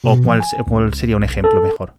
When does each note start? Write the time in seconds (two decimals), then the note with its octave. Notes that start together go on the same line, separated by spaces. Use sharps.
0.04 B2
0.25 F3
0.40 G#5
0.67 C#2
1.18 B1
1.44 A4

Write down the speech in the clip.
¿O cuál, cuál sería un ejemplo mejor?